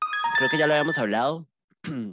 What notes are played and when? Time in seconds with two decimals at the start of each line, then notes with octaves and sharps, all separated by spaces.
0.02 D#6
0.13 G#6
0.24 A#5
0.35 A6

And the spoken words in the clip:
creo que ya lo habíamos hablado,